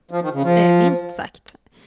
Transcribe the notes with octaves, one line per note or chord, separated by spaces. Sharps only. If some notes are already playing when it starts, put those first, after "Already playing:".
F3
D#3
C#3
F3